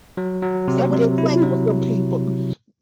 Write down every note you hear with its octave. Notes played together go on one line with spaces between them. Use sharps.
F#3
F#3
C3
C3
E4
F#3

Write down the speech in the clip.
So I when guess, like, who was them people?